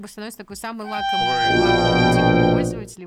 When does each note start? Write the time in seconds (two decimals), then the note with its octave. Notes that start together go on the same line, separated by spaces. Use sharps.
0.87 G5
1.45 A#1 B2